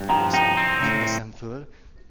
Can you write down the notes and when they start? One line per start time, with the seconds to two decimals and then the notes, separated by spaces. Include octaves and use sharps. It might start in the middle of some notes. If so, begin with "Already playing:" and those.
Already playing: G2
0.09 F3 G5 A#5
0.33 D#4 G5 A#5
0.57 C4
0.82 A2